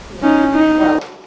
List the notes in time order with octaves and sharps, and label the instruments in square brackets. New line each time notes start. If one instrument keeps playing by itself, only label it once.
[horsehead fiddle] C#4 D#4
D#4